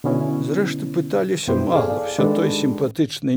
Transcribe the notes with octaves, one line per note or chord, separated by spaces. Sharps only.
B2 D3 B3 C#4 E4
F#2 B2 B3 E4 G4 C5
G#4 A4 D5 F5
D#3 G#3 D4 G4 A4 B4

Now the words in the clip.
Зрэшты пыталіся мала все той сімпатычны